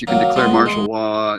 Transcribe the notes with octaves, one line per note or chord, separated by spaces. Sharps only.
F#3 A#3
G#3 B3
G#3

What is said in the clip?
You can declare martial law.